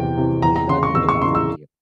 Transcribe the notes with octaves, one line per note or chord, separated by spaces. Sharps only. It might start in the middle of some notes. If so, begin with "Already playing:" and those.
Already playing: E2 C3 E3 G5
C3 E3
E2 A#5
A#5
C#3 E3 C6
C#6
E2 E6
C#6
C#3 E3 C6
E6